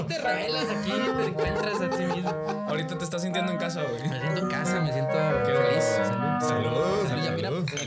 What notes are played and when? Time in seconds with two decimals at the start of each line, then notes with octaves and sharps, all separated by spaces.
0.24 D#3 E5 F#5
0.46 D#3
0.68 G#3
0.90 C4
1.12 D#3
1.34 D#3
1.56 G#3
1.78 C4
2.01 D#3
2.22 D#3
2.44 G#3
2.66 C4
2.88 D#3
3.11 D#3
3.32 G#3 F5 G5
3.55 C4
3.76 D#3 C5 D5
3.98 D#3
4.20 G3 B4 C#5
4.42 B3
4.64 D#3 A#4 C5
4.86 D#3
5.08 G3 C#5
5.19 C5
5.29 B3 B4 C#5
5.52 D#3 B4 C#5
5.74 D#3
5.97 G3
6.18 B3
6.40 D#3
6.62 D#3
6.84 G3
7.06 B3
7.18 C#5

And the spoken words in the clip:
aquí te revelas aquí, te encuentras a ti mismo. Ahorita te estás sintiendo en casa, güey. Me siento en casa, me siento Qué bueno, feliz. salud. Salud, Salud. Ya mira, salud.